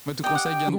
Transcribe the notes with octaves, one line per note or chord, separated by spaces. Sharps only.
G4 D#5 G5
F#5
G5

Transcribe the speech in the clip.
Mas tu consegue Tu andar.